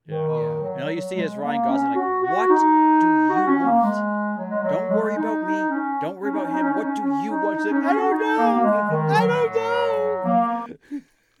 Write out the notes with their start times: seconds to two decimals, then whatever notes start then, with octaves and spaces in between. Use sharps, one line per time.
0.08 D#3
0.62 F#3
0.89 F#3
1.15 G#3
1.42 A#3
1.69 C#4
1.96 F#4
2.23 F#4
2.50 D#4
3.30 F#4
3.47 C#4
3.65 A#3
3.83 G#3
4.37 F#3
4.51 G#3
4.63 F#3
4.90 G#3
5.16 D#4
5.44 D#4
5.70 C#4
6.23 C#4
6.33 D#4
6.43 C#4
6.52 D#4
6.61 C#4
6.72 D#4
6.82 C#4
7.04 C#4
7.30 D#4
7.57 D#4
7.70 C#4
7.83 C#4
7.97 F#4
8.11 D#4
8.38 A#3
8.55 A#3
8.64 G#3
8.90 D#3
9.17 F#3
10.25 A#3